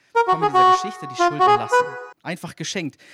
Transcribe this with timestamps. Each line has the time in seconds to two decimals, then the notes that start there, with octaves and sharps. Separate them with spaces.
0.16 A#4
0.28 F#4
0.42 G#4
0.54 F#4
1.20 F4
1.40 F#4
1.47 G#4
1.72 B4